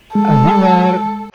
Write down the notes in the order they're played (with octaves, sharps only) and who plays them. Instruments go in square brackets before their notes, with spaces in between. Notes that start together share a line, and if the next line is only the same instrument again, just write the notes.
[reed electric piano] G#3 [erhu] A4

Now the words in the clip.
از این ور